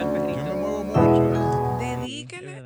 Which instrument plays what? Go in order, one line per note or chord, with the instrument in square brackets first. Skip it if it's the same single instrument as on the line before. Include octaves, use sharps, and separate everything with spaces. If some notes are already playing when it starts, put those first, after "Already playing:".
Already playing: [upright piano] D2 C#3 [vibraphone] D4 D5
[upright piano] E2 B2 G#3 B3 [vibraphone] E4 E5
[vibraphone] G#4 G#5